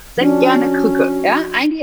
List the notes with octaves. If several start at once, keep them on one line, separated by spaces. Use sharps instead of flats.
F3 C#4 D4 F#4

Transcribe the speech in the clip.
tatsächlich eher eine Krücke. Ja, eigentlich